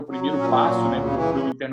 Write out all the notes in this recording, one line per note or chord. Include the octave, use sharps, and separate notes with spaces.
F#3
F#3
A#2 C#4
F#3
A#2
D2
C#3
E3
C#3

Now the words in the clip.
o primeiro passo, né, para eu,